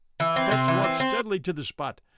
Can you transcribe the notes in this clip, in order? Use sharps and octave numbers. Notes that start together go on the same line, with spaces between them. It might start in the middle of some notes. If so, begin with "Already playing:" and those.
E3
C4
C3
E3
C4
C4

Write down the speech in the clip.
Fettes walked steadily to the spot,